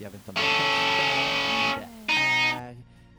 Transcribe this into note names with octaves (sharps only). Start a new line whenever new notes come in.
C#4 A4
D#4